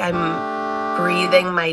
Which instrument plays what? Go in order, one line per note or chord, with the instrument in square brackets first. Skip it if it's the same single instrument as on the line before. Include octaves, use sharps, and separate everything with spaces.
[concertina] A3 D4 G4